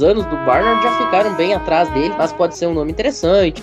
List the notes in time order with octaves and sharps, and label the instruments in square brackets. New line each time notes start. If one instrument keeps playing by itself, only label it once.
[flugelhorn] E4
[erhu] C#6
D#4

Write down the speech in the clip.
anos do Barnard já ficaram bem atrás dele, mas pode ser um nome interessante.